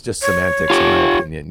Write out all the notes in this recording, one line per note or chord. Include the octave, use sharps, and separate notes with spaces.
C#5
F4 G4